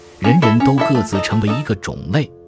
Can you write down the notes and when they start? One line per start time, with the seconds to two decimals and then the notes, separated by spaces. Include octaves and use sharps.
0.24 C#4
0.42 E4 A4 E5
0.60 C#4
0.78 E4 A4 E5
0.95 A3
1.13 D#4 A4 D#5
1.30 A3
1.47 D#4 A4 D#5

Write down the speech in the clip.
人人都各自成为一个种类，